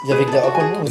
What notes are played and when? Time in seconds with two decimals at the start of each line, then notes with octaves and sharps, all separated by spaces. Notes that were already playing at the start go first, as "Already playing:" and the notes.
Already playing: B5
0.11 G#4 B4
0.28 A4
0.33 D5
0.43 F#4
0.55 G#5
0.60 G#4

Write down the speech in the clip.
Ja, wegen der Awkward Moments.